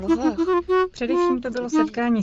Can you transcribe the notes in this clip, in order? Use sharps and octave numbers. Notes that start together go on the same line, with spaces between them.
E4
D#4
E4
F#4
F4
F#4
E4
F4
D#4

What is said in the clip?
l'horreur, Především to bylo setkání